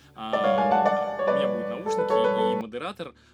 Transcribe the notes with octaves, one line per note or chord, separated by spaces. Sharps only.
D5
C#5 F5
F5 G#5
F#5 A5
D5 F#5
C#5
B4 D5
A4
B4
A4 C#5
B4
A4